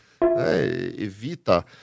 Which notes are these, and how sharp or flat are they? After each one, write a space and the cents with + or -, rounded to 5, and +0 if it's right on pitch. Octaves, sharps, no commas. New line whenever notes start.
F4 +0 E5 +0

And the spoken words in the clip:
né, evita